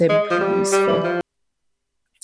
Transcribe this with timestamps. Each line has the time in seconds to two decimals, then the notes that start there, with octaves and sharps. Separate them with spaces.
0.09 G#3
0.31 F3
0.41 G3
0.72 G3
0.88 E3
1.04 F3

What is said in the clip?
in pretty useful.